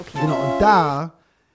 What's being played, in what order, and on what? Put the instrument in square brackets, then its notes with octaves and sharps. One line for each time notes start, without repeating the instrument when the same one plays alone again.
[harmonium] C#4 F4 [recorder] A5
[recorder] E5
A4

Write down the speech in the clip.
Okay. Genau, und da,